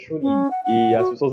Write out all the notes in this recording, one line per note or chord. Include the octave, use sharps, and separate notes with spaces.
C#4
F#5
F#5
F#4